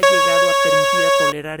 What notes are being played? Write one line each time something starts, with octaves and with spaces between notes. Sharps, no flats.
C#5